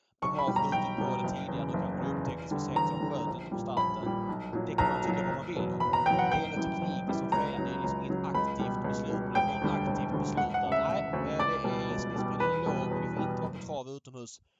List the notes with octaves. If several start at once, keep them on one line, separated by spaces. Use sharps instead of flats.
B1 C#6
B5
B2 G3
A#5
B1 G5
B2 G3
F#1
E2 C#3
F#1
E2 C#3
E2
D3 G3
E2 A#5
D3 G3
A#1
A#2 G3
A#1 B5
A#2 G3
B1
A#2 F#3
B1 A#5
A#2 F#3
F#1
E2 B2 F#3
F#1 B5
A#5
E2 B2 F#3 G5
F#5
F#1 G5
F#2 E3 G3
F#1
F#2 E3 G3
C#2 A#5
C#3 F#3
C#2
C#3 F#3
C#2 B5
B2 G3
C#2
B2 G3
E1 G5
D2 D3 G3
E1
D2 D3 G3
E1 F#5
F#5
D2 C#3
E5
E1
D2 C#3
C#2 D5
B2 G3
C#2
B2 G3
E2 B4
B2 G3
E2
B2 G3
F#1